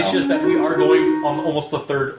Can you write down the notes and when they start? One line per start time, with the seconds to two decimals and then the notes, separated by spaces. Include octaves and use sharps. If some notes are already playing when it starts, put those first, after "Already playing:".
0.12 C#4
0.23 C#4
0.34 D#4
0.44 F#4
0.55 D#4
0.77 F#4
0.88 F#4
0.99 D#4